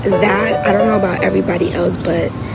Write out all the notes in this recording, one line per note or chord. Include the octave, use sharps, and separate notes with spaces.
A4 C#5
G#4 B4
B4 D5
D5 F#5
C#5 F5
C#5 F5
D5 F#5
B4 D5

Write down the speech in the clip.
that, I don't know about everybody else, but